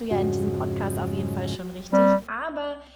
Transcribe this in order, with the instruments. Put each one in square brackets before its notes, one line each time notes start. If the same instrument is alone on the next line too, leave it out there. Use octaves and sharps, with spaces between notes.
[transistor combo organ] F2 G#2 C#3 [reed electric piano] F#4
[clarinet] G3 [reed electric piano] C4